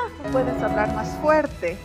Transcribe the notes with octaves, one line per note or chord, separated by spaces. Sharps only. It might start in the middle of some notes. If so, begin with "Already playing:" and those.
C#3 D#5
D#5
D2
E5
F3 F#5
D2 E5
D2
D2
F#3